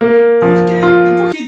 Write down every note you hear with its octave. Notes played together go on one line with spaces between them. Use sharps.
A#3
F3
F4